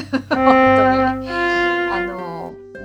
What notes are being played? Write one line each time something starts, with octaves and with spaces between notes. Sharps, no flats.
C4
F4